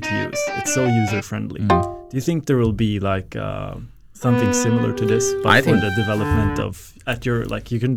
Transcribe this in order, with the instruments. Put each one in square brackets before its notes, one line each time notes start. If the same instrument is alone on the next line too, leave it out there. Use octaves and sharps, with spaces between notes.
[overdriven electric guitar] D#4
D5
G4
D4
F#5
G3
[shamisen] F4 G4 D#5
[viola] B3
G4
G5
D3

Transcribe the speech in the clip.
to use it's so user friendly mm. do you think there will be like uh, something similar to this, but I for the development of at your like you can